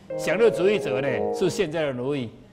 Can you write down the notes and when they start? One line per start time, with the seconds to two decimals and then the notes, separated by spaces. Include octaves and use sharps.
0.10 D#3 C5
0.31 C#5
0.42 A2
0.53 C5
0.75 G#2 G#4
1.08 G#2 A#4